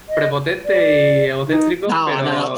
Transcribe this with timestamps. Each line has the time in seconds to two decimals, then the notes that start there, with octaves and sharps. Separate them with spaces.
0.09 D#5
0.65 D5
1.48 D#4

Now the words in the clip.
prepotente y egocéntrico, No, pero no, no.